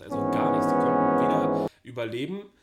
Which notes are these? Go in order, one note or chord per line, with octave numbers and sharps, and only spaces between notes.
G#1 G#2 E3 B3 C#4